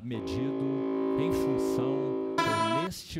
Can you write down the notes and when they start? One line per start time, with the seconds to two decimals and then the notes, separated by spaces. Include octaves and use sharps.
0.13 A1
2.38 E4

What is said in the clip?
medido em função ou neste